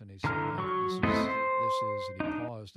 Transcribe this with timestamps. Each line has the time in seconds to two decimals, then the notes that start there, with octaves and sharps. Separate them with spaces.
0.24 D3 E3 A#5 F6
0.58 F#3 C#6
1.03 A3 B3 C4 E4 D#5
1.25 C5
2.20 D4 D#4